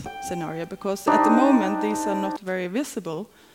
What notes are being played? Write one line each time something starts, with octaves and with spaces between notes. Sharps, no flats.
G5
D4 D#4 G4 C5